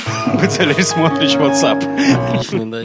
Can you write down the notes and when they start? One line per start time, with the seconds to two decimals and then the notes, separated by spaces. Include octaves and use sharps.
0.06 A2
0.25 G#1
0.67 D#6
0.91 G#5
1.10 C#4
1.31 A#3
1.48 G#5
2.09 B1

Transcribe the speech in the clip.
Бецалель Смотрич в WhatsApp? Отлично, да.